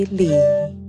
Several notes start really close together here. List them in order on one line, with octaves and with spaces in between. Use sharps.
C#5 D5 G4 A5